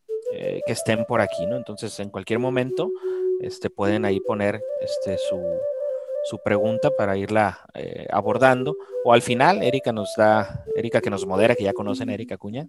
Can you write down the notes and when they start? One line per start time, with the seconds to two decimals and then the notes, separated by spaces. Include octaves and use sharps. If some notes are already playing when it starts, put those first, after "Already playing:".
0.09 A4
0.25 B4
0.43 C5
0.61 D5
0.78 E5
0.96 D5
1.12 D5
1.25 E5
1.37 D5
2.35 F#4
2.69 F#4
3.03 F#4
3.85 E4
3.96 F#4
4.07 G4
4.25 B4
4.59 C5
4.69 D5
4.78 C5
4.88 D5
4.97 C5
5.07 D5
5.15 C5
5.25 D5
5.34 C5
5.43 D5
5.52 C5
5.62 D5
5.72 C5
5.80 D5
5.89 C5
6.07 C5
6.15 D5
6.50 C5
8.23 B4
8.58 G4
8.93 B4
9.28 B4
9.56 E5
9.63 D5
9.97 E5
10.32 D5
10.67 A4
11.01 F#4
11.18 G4
11.35 A4
11.54 B4
11.71 F#4
11.88 C4
12.06 B3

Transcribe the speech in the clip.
eh, que estén por aquí, ¿no? Entonces, en cualquier momento este, pueden ahí poner este, su, pregunta para irla eh, abordando. O al final, Erika nos da, Erika que nos modera, que ya conocen Erika Cuña,